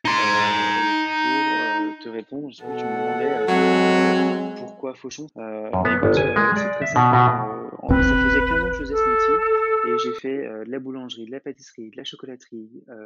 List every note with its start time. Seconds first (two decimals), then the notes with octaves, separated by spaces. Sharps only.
0.05 D#4 C6
2.63 B2 A4 F#5
3.48 F#3 G#3 C4
5.73 F#2
5.85 B3
6.03 G1
6.17 G#5
6.36 G#3
6.56 D5
6.82 E5
6.96 B2
7.13 B2
7.89 D1 G1 C4 B4
8.90 A4